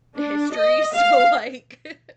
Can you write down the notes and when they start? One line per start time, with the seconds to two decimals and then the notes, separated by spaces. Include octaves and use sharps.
0.16 D4
0.54 D#5
0.95 F5